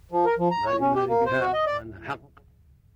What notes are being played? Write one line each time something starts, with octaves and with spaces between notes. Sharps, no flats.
F3
A#4
F3
A#5
C#5
C#4
G4
A#3
C5
F#4
D#5
D5